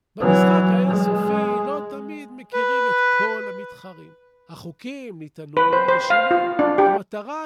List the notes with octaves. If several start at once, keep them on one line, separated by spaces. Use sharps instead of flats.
E3 F#3
G#3
B4
B4
C5
C5
F5
F4
D4
G4